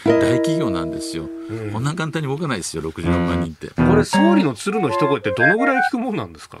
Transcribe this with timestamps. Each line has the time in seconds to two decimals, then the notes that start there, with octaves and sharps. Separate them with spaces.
0.06 E4 A#4 D#5
3.04 F2
3.78 E2 B2 D#3
4.13 G3 C#5 A#5
4.71 F#5
4.89 F4 C#5 A5 C6
5.24 C5
5.40 D#5 F5 G6 G#6
5.58 A#4 D#5 F5
5.74 F#5 G5 F#6 G6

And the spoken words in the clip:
大企業なんですよ。うん、こんな簡単に動かないですよ、64万人って。これ、総理の鶴の一声ってどのぐらい聞くもんなんですか？